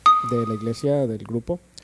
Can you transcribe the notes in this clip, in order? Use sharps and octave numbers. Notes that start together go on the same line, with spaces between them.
D#6